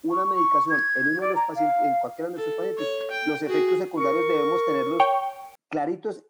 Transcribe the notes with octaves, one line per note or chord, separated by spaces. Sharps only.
C#6
C#6
G#6
D5
A#5
F5
A4
C#5
G5
F#4 G#4
A#4 C#6
C#5 G5